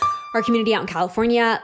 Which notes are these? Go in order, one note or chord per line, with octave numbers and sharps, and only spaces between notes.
D6